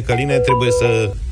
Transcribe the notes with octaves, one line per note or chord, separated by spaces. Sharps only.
F#5
B4
B5
B4
F#5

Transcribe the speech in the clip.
Căline, trebuie să